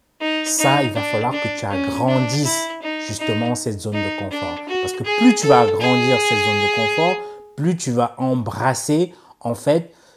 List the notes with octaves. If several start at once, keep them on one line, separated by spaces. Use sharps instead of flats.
D#4
D#4
D4
D4
C#4
D4
E4
D#4
D#4
D#4
D4
F#4
G#4
A4
G#4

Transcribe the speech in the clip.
ça, il va falloir que tu agrandisses justement cette zone de confort. Parce que plus tu vas agrandir cette zone de confort, plus tu vas embrasser en fait